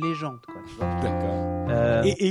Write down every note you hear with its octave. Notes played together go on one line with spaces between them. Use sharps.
D6
E4
F2
D4
C3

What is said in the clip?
les gens quoi tu vois. D'accord euh... et, et